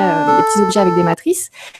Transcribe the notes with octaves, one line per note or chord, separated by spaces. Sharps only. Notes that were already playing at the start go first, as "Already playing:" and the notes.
Already playing: D4
A4
A4